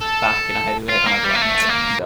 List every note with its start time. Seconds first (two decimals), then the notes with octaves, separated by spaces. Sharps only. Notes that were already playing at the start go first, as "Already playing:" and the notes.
Already playing: A4
0.89 F4
1.06 A#3
1.24 G3
1.35 A#3
1.42 A3
1.69 A#3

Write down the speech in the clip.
pähkinä heti ekana tulee mieleen. Niin se